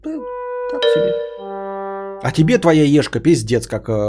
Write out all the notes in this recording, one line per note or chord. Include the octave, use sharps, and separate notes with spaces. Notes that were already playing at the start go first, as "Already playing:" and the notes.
B4
A#4 D5
G3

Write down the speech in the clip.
Да, так себе. А тебе твоя ешка пиздец, как э,